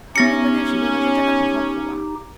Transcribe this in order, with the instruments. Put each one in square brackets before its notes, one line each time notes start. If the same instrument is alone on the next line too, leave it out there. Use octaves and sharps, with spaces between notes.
[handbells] B3 A#6 C#7 [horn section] C#4 [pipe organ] D#4 G4